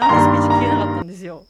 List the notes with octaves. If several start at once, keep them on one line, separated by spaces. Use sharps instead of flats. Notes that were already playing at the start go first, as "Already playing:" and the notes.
A#5
G2 D#3 A#3 D4 C6
A#5